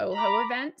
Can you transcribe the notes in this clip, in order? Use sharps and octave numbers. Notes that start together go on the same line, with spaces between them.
A#5 B5 D6